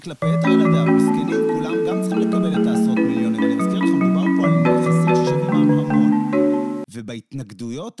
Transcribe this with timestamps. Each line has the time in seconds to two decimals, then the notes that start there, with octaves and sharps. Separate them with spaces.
0.22 E3
0.44 A3 C#4 F#4
0.65 E3
0.87 A3 C#4 F#4
1.08 B3
1.28 E4 A4
1.49 B3
1.69 E4 A4
1.91 F#3
2.12 A3 E4 G#4
2.33 F#3
2.54 A3 E4 G#4
2.75 A3
2.97 C#4 E4 B4
3.17 A3
3.39 C#4 E4 B4
3.59 F#3
3.81 C#4 E4
4.01 F#3
4.23 C#4 E4
4.44 E3
4.65 B3 F#4 B4 D5
4.86 E3
5.07 B3 F#4 B4 D5
5.27 D3
5.49 A3 D4
5.69 D3
5.90 A3 D4
6.12 B3
6.33 D4 F#4 C#5
6.54 B3